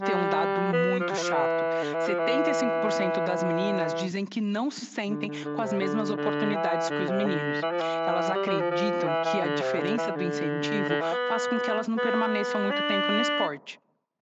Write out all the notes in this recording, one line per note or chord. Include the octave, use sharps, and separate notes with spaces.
G3
B3
F3
G3
E3
F3
E3
D3
E3
F3
E3
E3
D3
D3
D3
C3
D3
D3
E3
D3
C3
D3
E3
F3
E3
G3
G3
F3
F3
E3
E3
D3
C3
D3
E3
D3
D3
E3
B3
B3
D4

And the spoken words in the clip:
tem um dado muito chato. 75% das meninas dizem que não se sentem com as mesmas oportunidades que os meninos. Elas acreditam que a diferença do incentivo faz com que elas não permaneçam muito tempo no esporte.